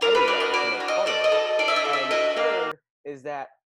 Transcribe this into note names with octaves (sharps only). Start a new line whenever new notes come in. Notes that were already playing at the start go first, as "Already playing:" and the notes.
D4 A#4
B4
F#4 D5
D#5
F#4 D5
F#4
D#5
A4 D5
D#5
A4
D4 D5
E5
D#5
A4
E5
F#4 D#5
A#3 F5